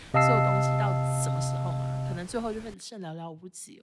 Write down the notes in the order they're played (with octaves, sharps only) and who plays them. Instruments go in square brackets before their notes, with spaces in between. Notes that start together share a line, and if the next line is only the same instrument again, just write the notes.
[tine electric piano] C3 D#5 F5 A5 E6 C7